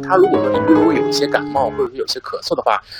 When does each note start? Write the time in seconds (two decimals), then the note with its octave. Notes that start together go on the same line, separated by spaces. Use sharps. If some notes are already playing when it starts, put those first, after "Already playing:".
Already playing: C#3
0.13 E3
0.24 F#5
0.34 G#2 C#5
0.44 C5
0.54 A1 B4
0.68 B4
0.74 E3 G#4
0.81 A4
0.95 D3 G#4
1.15 D3
1.36 D3
1.56 D2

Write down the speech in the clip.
他如果说你略微有一些感冒，或者是有些咳嗽的话，